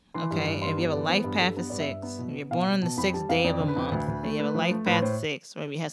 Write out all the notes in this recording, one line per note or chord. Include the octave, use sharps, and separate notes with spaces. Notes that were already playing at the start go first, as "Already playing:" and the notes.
E3 C6
G2
G2
G2 C6
B3
E3 D5
B3 C5
G2 B4
G2 A4
B3 B4
G2 D5
E5
G2
B3
B2
B3
B2 F5
B2
B2 A5
F2 B5
G3 A5
F2 F5
F2 D5
D3
B4
F2
D2
D2
A3
A3 B4
F3
A3
A2 B4
A2 C5